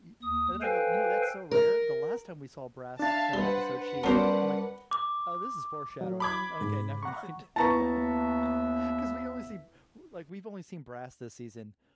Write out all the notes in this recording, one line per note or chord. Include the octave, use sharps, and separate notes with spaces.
D#2 D#6
A4 B4 C5 F5 G5 G#5
A#4
D4 E5 F5 A5 A6
G3 B4 C5 F#5
B4 F#5
F#3 G3 B3 C#4 A#4 C5 D5 A5
D6
F#3
B5 D6 G#6
G#2
F#5 A#5 C#6
D#2 B3 E4 B4 E5 A5 A#5 C#6